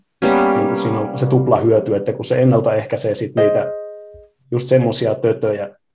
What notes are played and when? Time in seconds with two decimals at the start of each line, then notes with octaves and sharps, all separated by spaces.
0.22 G3 A#3 B3 C#4
3.37 G#4 C5 D#5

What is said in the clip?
niin kuin siinä on se tupla hyöty, että kun se ennaltaehkäisee sit niitä just semmoisia tötöjä,